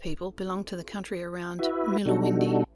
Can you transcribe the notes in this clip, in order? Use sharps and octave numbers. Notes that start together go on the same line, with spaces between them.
E4 F#4 B4 E5
B2 G3 D4 D#4 F#4 A4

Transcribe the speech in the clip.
people belong to the country around Millawindi,